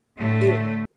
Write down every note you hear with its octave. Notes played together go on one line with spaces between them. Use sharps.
A2 D3 A3